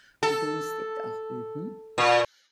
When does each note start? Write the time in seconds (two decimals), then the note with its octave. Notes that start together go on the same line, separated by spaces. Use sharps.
0.23 A4
1.98 A#2